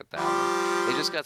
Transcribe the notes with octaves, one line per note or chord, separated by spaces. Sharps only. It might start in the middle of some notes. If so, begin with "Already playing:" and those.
F3 G3 G4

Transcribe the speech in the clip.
at them and it just got